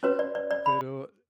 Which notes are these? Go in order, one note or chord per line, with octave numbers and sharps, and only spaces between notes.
C#4 F#4 B4 C#5
D5
D5
D5
B5